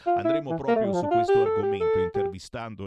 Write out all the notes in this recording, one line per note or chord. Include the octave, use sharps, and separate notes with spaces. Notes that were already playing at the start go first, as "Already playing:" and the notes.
F4
E4
E3
A#3
A3
G3
F3
D4
F4
G4
A4
G4
A4
G4